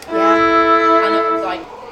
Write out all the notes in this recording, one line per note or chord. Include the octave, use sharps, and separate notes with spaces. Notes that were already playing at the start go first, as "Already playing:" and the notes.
E4 A4